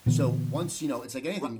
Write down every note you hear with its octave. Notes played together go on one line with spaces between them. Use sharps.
A#2 D3 E3 B3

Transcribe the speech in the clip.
So once you know, it's like anything.